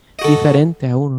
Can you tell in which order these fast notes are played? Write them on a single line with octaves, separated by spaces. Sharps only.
D#5 F#4 A4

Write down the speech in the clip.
diferentes a uno.